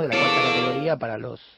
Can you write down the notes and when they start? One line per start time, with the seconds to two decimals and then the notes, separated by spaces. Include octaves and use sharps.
0.13 E2 A#3 A4 C#5 D5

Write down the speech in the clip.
de la cuarta categoría para los,